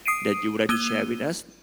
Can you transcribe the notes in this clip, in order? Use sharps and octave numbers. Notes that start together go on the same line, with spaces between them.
D#6 C7 D7 D#7
A#3 E6 D#7 G7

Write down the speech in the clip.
that you would like to share with us?